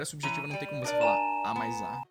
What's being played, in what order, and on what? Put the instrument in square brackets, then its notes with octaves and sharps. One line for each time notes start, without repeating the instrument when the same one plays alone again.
[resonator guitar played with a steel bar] E3 C#4 A#5 [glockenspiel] D#7
[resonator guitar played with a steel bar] G3 G5
D4 A#4 D5
[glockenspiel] G#5 A#5 E7
[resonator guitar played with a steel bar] B3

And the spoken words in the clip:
área subjetiva não tem como você falar A mais A,